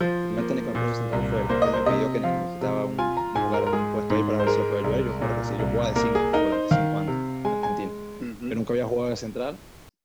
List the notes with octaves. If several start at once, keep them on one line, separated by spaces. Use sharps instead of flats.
F3 C5
A#3
A#2
C2
A#3 C5
D#5
C5
C3 D#5
F3 F5
C3
F4 G#5
A#5
G#2 G#5
A#4
A#4
G#3 G#4
G#2
C5
G#3 A#4
C2
A#2
C2
A#3 A#4
G#4
D#4 A#4
C5
D#3 F5
C3
G#3 G#5
G#5